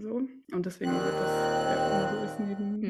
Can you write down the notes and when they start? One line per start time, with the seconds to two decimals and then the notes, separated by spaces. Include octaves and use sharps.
0.84 D#2 A#2 D#3 C4 F#6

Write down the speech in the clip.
So. Und deswegen wird das ja immer so als Neben mhm.